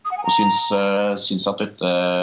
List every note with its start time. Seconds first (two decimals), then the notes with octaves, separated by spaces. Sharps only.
0.05 D#6
0.11 F#5
0.18 G#5
0.24 A#5